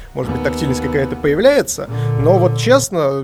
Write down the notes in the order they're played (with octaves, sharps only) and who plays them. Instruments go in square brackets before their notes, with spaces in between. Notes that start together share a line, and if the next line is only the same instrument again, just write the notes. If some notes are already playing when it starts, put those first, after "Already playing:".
[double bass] D#2 B3
A#2 D3